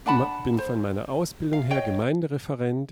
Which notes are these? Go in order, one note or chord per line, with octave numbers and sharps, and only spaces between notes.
D4 F#5 A5 B5
C5
F5
C#5 D#5 G5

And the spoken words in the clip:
bin von meiner Ausbildung her Gemeindereferent.